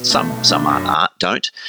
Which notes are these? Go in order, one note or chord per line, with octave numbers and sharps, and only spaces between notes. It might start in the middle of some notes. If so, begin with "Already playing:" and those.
Already playing: B2
A3
B1
D4
F#2